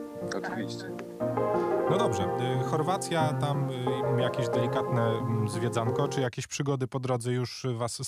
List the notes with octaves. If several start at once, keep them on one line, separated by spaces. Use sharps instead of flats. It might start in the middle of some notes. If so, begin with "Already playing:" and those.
Already playing: A#3 D4
F3
A#2
F3
A#2 C4 D#4
G#4 C5
F3 F4 G#4
D#4 G4
C5
A#2 G4 A#4
F3
C3
F3
C3
F3
C3 G#4 C5
A#4 D5
F3 C5 D#5
A#4 D5
C3 G#4 C5
F3
C3
F3
C3 G4 A#4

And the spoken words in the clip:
Oczywiście. Tak, No dobrze, y, Chorwacja, tam y, jakieś delikatne mm, zwiedzanko, czy jakieś przygody po drodze już was